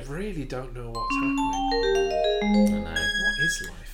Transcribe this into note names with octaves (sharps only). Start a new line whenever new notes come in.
C6
C#4
C#4
A5
G5
A#4
G4
F5
D#5
G#4
G#3
C5
G#6